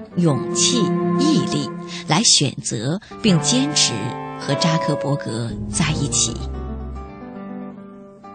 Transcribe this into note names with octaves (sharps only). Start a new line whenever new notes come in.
E3 F3 G#3 F4
D3 C4 A4
E4 C#5
D#1 G#1 G#3
B1 A#2 D3 D#3
C2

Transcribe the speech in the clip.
勇气、毅力，来选择并坚持和扎克伯格在一起。